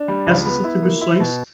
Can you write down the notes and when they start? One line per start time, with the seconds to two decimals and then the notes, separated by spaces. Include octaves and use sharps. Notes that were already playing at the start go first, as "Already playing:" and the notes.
Already playing: D4
0.08 G3
0.27 C#2
0.45 B3
0.64 E4
0.82 A#3
1.01 E4
1.20 B2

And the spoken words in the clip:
essas atribuições